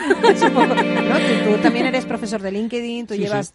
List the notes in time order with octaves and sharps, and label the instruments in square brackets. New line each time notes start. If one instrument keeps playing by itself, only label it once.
[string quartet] F3 G3 A#3 D4 C5